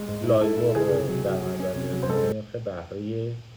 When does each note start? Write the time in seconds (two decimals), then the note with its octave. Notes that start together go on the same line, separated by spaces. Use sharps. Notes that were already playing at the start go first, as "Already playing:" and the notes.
Already playing: G#3
0.08 G#2
0.24 E4
0.41 E4 A4
0.58 E4
0.75 C#2 G#4
0.92 C3
1.09 F#3
1.26 F#3
1.43 F#3
1.60 C#4
1.75 C3
1.93 F#3
2.02 C5
2.09 G#3 A4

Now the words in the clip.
لایبور رو در نظر گرفتیم. نرخ بهره